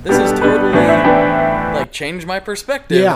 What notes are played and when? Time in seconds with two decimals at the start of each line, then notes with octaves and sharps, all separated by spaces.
0.09 B2 G3 B3 D4 G4
0.25 A4
0.41 B2 G3 B3 D4 B4
0.73 A2 E3 B3 D4 C5
0.89 E5
1.04 A2 E3 B3 D4 G5